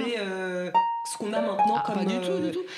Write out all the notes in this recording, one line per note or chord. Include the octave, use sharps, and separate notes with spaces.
A#5
D5
G#5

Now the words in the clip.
avait, euh, ce qu'on a maintenant Ah, comme. pas du euh, tout, du tout.